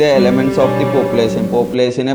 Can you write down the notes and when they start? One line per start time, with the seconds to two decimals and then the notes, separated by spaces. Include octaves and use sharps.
0.14 B1 G#2 G3
0.60 B2 F3 C#4 D4 C#5
1.27 F#3